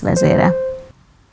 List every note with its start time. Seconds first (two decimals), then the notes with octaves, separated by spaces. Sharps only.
0.17 C5